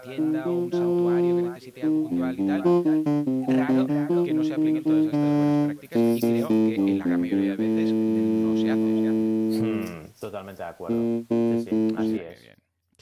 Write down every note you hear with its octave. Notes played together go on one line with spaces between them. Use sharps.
D#3
F3
F3
D#3
F2
G2
F3
D#3
D3
C3
C3
C3
D3
F3
D#3
D#3
D#3
D3
A#2
A#2
A2
G2
F2
G2
A2
A#2
A#2
A2
A2